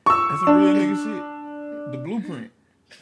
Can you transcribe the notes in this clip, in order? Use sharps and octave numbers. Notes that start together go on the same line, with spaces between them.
C#6 E6
D4